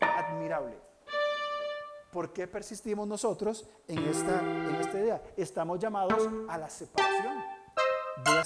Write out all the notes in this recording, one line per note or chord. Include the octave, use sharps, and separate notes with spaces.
D5 A#5
D5
E3 G4 F5
A3
G4 G5 A5
C5 D#5 E6
E5 F5 C6 F6 F#6 C7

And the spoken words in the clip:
admirable. ¿Por qué persistimos nosotros en esta, en esta idea? Estamos llamados a la separación. Voy a